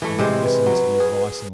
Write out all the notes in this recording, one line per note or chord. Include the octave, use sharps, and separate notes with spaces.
E3 A3
C3 G#3 C5
B4
F#3
G#4